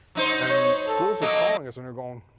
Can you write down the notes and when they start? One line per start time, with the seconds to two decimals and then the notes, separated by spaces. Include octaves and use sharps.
0.15 F#3 D#4 C5
0.50 C#5
0.88 A4
1.22 F#3 A#3 D#5